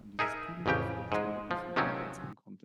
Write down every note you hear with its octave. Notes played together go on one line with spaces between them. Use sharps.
D#4 G#4 A#4 E5
A1 F2 C#3 G4 G5
G#2 G#3
F3
C3 D#3 F3 F#3 C4 C#4